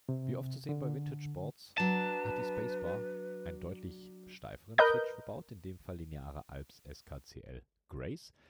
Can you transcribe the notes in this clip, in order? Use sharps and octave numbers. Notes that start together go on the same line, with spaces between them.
C3
D3
F#3 D4 B4 A5
A#4 B4 D#5 G6